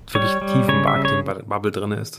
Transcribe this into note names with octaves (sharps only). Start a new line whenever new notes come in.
G3 C#5
G3
C#3 C#5
E5
C#3
C#5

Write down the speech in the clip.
wirklich tiefen Marketing-Bubble drin ist.